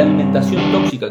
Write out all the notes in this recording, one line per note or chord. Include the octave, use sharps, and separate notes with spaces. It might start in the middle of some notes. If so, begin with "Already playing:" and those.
Already playing: G2 G3 C4
E2 D3 G3 D4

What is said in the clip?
alimentación tóxica